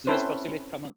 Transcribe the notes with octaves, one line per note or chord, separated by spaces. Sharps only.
C4 C#4 E4 A4 B4 C5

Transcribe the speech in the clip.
Så det spørs jo litt man,